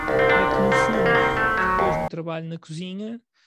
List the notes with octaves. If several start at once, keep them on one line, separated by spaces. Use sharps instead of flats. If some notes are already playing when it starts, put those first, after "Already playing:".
Already playing: D#3 D4
C2
C4
C3 D4
C2
D#3 C4
C2
A#3
D#3 C4
A3
F#3
D#2